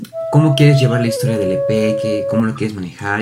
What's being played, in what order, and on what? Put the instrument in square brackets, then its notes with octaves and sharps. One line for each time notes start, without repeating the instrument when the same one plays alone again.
[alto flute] E5
C#5
B4
C#5